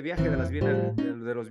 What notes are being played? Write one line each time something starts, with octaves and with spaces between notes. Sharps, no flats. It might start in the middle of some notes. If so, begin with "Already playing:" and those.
A1 D#3 E3 C4
F2
A2 F3 G3
C#4 D#4